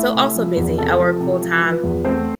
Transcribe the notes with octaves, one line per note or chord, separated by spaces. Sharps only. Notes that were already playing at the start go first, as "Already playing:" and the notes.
Already playing: A3 E4 E5
C3
F3
E2
C3 A4
F3
C3
F3
F3 B4
E2
A3 C4 C5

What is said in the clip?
So also busy. I work full time,